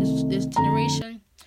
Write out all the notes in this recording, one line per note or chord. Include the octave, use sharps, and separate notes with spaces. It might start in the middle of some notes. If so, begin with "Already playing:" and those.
Already playing: C2 C3 D#3 A3
F2 D3 A3 A#5